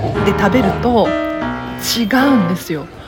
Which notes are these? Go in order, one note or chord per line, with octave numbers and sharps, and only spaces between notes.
D#2 G#2 G3 G#3
D#4 D5 E5
B1
G7
A#2 B3 C4